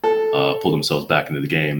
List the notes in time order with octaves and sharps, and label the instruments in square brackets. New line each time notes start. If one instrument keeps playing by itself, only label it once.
[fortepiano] A4